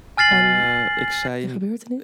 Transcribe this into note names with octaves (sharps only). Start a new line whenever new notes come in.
G#5 F6 A6 C7 F#7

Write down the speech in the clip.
aan Eh, ik de zei gebeurtenis.